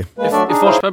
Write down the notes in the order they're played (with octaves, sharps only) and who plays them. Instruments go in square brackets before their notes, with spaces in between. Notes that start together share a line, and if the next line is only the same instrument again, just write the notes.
[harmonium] G#3 A#3 B4
F#3 A3 D4 A4 D5 E5
D4 D#4 G#4
D#4 E4 G#4 C5 C#5 F5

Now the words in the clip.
Är, är Forsberg